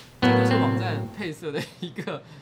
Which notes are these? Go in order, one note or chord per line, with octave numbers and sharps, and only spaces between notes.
A2 F#3 A#3 B3
C4